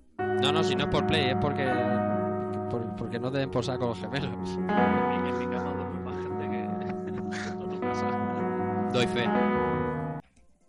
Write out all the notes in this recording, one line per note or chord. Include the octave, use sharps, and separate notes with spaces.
G#2 F#4
G#2
F#3
F#3
G#2
G#2
F#3
F#3
F#4
G#2 D#4
G#2
F#3
F#3
G#2
G#2
F#3
F#3
F#2
F#2
F#3
F#3
F#2
F#2
F#3
F#3
G#3
F#2 B3
F#2
F#3
F#3
F#2
F#2
F#3
F#3
G#2
G#2
F#3
F#3
G#2
G#2
F#3
F#3
G#2 B3
G#2
F#3
F#3
G#2
G#2
F#3
F#3
G#3
F#3 B3
D#2
D#2
C#3